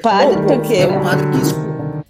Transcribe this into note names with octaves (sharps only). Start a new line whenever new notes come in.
G3
A3
D#3 G3
D3 F#3
G3
D3 F#3
D3 F#3
C3 D#3
C3 D#3
D3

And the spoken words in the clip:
O padre Ô, pô, tranqueiro? É o padre que excu...